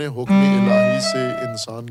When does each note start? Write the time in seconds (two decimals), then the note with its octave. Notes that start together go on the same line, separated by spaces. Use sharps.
0.27 G3
0.67 D#5
1.06 E5